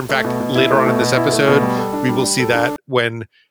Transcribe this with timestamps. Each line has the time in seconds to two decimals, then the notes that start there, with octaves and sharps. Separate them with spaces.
0.09 A3
0.24 B2
0.40 B2
0.55 E4
0.71 A3
0.86 B2
1.01 B2
1.17 E4
1.32 A3
1.48 B2
1.62 G3
1.78 A4
1.93 D4
2.09 G3
2.24 G3
2.39 A4
2.54 D4